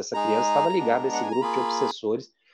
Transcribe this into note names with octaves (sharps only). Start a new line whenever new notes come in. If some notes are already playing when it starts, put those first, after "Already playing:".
G#3 D#4 G#4 A#5
G#3 B3 D4
F#5
G#5
A#5
A#3 F4 G#4 B5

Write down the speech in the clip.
Essa criança estava ligada a esse grupo de obsessores